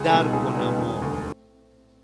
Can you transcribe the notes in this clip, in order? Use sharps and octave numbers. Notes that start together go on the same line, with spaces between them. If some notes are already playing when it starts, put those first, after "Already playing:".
Already playing: C#2 G#4
B2 G3 B3 D#4 A4
C#2 G#4
B2 G3 B3 D#4
E1
D2 D3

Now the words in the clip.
dar con amor.